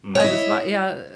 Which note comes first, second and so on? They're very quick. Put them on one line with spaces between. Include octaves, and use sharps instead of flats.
C#5 D#5 E4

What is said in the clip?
Also es war eher